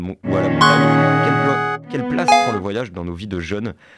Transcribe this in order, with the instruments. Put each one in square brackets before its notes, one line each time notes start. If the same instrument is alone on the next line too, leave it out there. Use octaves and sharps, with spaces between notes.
[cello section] A#2 D#3 C#4
[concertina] G#4 F#5 [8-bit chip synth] C6 C#6 F#6
[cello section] B3
[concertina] G#4 [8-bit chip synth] F5 G#5